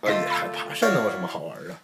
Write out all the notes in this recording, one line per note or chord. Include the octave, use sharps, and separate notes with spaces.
D3 A3 F4 D#5 B6
B5 E6
E4 F#4 C#5 D5 F5